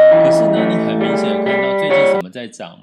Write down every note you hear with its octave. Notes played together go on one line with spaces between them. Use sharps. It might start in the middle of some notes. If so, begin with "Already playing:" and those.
Already playing: F#2 D#5
E3
A3
G3
G3
G3 C#5